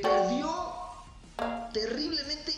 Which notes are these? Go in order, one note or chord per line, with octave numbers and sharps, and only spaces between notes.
F#4 D5 G5
A#3 F5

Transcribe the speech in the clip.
perdió terriblemente